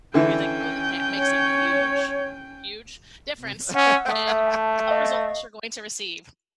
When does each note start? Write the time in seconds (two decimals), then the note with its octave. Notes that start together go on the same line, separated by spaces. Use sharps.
0.14 D3 E3 C#4 G5
1.17 C#5
3.75 C#4 F#5 E6
4.09 A3 E5 D#6
4.48 A5
4.91 D#5 F5 C#6